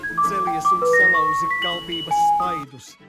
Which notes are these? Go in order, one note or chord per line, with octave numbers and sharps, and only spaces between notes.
G#6
D6
G5
D6
B4
A#6
C#6
B6
F#7
F#7
G#5
D#6